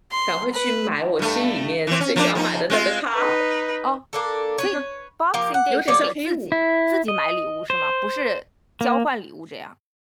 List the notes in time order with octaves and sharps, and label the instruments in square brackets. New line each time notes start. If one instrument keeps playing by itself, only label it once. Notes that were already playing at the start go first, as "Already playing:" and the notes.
[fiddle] C6
B4
[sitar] G2 A3
E3 C4
C#4
F3 A#3 D4
F3 D#4
G#3 C4 F4
[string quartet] D#4 B4
[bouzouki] A#3 D4 A4
B4 C#5
F3 A#3 G4
F#5
F3 G3 C#5 D5
[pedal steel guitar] E4
D#5
C5
A#3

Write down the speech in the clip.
赶快去买我心里面最想买的那个它。哦，所以 Boxing Day 是给自己自己买礼物是吗？不是交换礼物这样。